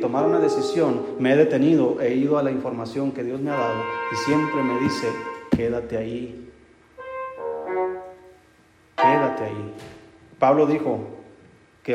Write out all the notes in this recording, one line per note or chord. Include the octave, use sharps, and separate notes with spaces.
G4 G#4 D#5
A#4 C5
C5
D#2
F#3
E4 G4 G5 A#5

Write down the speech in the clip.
tomar una decisión, me he detenido, he ido a la información que Dios me ha dado y siempre me dice, quédate ahí, quédate ahí. Pablo dijo que